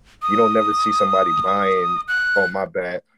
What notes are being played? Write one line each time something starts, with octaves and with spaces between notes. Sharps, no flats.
D#6
F#6